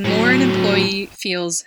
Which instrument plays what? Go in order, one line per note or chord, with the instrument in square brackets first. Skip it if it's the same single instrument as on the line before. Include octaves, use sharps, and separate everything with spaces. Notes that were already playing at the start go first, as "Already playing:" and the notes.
[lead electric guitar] A2 F#3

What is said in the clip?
more an employee feels